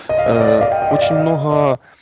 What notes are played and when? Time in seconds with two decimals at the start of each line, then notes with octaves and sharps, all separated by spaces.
0.09 D#5
0.18 F5
0.32 D#5
0.41 D5
0.51 D#5
0.61 F5
0.72 G5
0.82 D#5
0.91 D5
1.01 F5
1.11 D#5
1.51 D#5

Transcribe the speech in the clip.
э, очень много